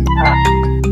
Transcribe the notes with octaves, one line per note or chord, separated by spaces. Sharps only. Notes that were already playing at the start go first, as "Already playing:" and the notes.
B5
A5
C7
A#5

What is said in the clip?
ah,